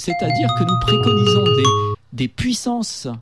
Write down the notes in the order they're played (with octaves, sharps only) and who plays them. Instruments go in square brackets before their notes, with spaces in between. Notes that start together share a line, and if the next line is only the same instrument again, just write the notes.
[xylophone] F5
[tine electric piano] B2
[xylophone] F5
[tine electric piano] A#2
[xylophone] D#6
D#6
[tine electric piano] B2 [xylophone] G#4
[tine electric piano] G#2
[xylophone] G#4
[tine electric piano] A#2
[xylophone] G#4
G#4
[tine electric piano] G#2 [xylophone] C#6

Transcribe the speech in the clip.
C'est-à-dire que nous préconisons des, des puissances